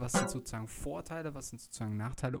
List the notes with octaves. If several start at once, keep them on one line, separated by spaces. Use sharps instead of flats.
F3 G3 B4 C#5 F6 B6